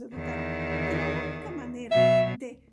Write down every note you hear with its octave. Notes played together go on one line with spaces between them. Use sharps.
E2 D#3
B2 F#3 E5